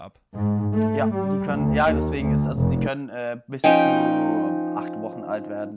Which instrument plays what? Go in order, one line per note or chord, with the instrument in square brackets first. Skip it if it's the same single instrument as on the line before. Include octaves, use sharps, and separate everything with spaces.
[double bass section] G#2
A3
G3
D2
D#2
D2
F1
[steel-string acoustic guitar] F3 C#4 D#4 G5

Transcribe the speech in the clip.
ab. Ja, die können, ja, deswegen ist, also sie können äh, bis zu acht Wochen alt werden,